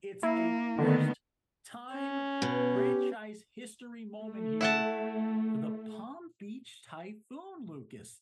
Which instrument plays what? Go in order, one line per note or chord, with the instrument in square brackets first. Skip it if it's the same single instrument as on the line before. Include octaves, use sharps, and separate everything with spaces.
[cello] A#3 [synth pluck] E4
[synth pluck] D3 [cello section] D#3 A3 B3
[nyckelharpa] C#4
[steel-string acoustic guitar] B2
[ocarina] G4
[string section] A3
[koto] E4 F#5 A5